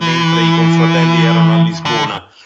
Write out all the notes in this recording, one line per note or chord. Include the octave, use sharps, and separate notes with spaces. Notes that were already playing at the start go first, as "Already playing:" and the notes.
Already playing: E3
D3